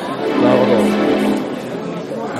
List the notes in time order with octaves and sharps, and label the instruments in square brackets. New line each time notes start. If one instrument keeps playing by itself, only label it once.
[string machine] G#3 C4 D4 E4 F#4 A4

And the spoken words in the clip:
なるほど。す。